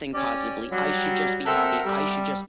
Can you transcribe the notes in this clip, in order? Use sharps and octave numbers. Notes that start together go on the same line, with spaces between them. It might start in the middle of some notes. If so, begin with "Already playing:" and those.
C#4 G4 D5
F#3 G3
C4 A4 A#4 E5 F#5
G3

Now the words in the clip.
think positively. I should just be happy. I should just